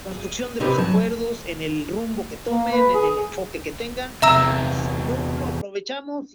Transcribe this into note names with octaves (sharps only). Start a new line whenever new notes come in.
G#4
C3 C4 D#4 G4 A#4 B4
F#3 G#5 A5
A#3
B4
G#4
E2 C3 E5 A#5 E6